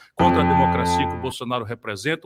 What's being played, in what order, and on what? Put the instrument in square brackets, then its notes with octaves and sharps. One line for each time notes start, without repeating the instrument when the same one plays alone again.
[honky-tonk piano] F2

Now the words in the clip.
contra a democracia que o Bolsonaro representa.